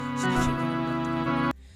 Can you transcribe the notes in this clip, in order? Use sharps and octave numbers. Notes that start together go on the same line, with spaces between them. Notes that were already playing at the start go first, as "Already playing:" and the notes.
Already playing: C#3 B3
F#3 F#4
E4
E4
C#3 E3 B3
C#3 E3 B3 C#4